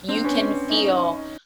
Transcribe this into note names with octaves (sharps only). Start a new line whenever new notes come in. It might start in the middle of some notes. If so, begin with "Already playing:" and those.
C4 D4
B3 C#4
C#4 D#4